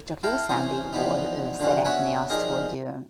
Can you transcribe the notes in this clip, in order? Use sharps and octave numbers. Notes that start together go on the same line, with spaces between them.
E4 A4 F5 G5 A#5
C2 E3 C#4 C5 D#6
E3 F3 G3 B3 D#4
D3 F3 G3 C#4 F#4
B3 F#4 C#5 E5 F#5 G#5
F3 G3 D#4 G#4 A#4 D#5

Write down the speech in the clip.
csak jó szándékból szeretné azt, hogy